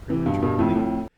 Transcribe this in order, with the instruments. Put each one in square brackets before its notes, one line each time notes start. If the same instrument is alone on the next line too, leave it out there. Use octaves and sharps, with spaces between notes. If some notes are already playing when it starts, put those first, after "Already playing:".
[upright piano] C3 E3
G2 B2
G2 B2
F2 A2
F2 A2